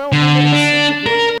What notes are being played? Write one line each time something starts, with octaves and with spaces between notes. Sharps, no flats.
D3
D4
A#4